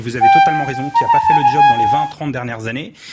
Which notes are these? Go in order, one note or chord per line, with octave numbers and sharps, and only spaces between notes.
G5
A#5
A#5
A5
A5
G#5
G#5
G#5